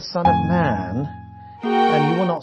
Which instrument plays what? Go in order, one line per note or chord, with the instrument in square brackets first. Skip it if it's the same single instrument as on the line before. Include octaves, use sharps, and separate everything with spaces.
[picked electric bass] F2 A2 [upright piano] G#5
[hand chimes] A#3 G#4 [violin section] F#4 A#4 G5